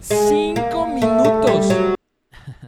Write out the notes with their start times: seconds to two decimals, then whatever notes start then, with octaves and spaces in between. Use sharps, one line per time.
0.11 G#3
0.56 A#3
1.02 A3
1.25 A3
1.47 G3
1.70 F#3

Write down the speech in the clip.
Cinco minutos.